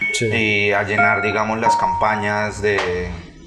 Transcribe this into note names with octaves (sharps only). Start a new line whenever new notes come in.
C#7
F5 F6 C#7
A#5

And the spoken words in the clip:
y a llenar, digamos, las campañas de